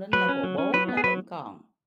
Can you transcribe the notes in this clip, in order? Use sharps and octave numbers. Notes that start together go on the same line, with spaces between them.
F#3 B4
C#4
F#3
C#4
F#3 B4
B3
G#4
F#3 B4